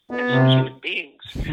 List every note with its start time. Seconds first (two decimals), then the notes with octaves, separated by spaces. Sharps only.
0.11 B3
0.30 C3